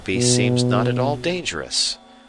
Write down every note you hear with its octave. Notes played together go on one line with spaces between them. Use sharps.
B2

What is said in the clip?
beast seems not at all dangerous.